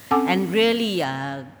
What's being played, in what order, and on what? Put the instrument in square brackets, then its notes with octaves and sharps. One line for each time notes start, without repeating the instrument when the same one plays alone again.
[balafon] C4 C#4 A4 F#5 G#5 D6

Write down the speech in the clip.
and really, uh,